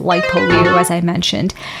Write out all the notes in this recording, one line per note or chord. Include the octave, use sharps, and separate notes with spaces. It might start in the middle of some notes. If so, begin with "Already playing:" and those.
D#5
C5
B4
A1 A2 E3 F#4 A4
F#4 A4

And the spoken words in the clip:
like polio, as I mentioned.